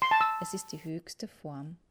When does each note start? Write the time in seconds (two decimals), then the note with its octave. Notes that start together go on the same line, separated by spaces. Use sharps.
0.02 C6
0.11 A5
0.21 E6